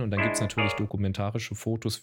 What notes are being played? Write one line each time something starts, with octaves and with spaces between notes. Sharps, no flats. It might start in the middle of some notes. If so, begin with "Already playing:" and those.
G#3 D4 E4 C5
G#4 A#4 C#5 D5 F5